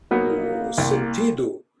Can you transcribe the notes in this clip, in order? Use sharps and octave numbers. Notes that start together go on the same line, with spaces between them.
F#3 A#3 B3 D#4
C2